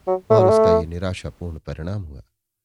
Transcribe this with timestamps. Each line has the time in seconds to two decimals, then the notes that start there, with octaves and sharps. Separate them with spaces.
0.08 F#3
0.30 A3
0.39 F#3
0.49 A3